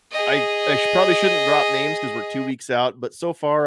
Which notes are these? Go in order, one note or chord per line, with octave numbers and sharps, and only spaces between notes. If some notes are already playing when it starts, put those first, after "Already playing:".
G#4 D#5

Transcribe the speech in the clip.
I I should, probably shouldn't drop names because we're two weeks out, but so far